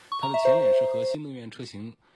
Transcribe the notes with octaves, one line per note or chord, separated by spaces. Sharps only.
C#6
A#5
E5
C5